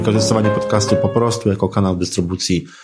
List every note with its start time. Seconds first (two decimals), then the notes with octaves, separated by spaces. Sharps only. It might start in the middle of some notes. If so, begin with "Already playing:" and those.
Already playing: F3
0.15 C#2 C#5
0.44 G#3 C5
0.74 C3
0.88 C#5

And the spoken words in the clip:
wykorzystywanie podcastu po prostu jako kanał dystrybucji